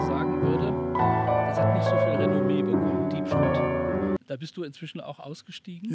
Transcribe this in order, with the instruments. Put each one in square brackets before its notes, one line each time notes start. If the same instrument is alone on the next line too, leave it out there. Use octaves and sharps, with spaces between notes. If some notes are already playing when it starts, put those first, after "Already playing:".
Already playing: [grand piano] E2 D3 F#3 G5 B5
E2 C#3 F#3
B5
A2 E3 F#5 A5
D5 F#5
A2 E3 C#5 E5
C#5
C#5
G2 F#3
F#2 D3 F#3
E2 C#3 F#3 D5
C#5
D5
G2 F#3